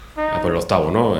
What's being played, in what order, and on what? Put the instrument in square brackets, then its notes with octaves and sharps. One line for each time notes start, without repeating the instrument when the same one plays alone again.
[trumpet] D#4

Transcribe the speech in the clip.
a por el octavo, ¿no?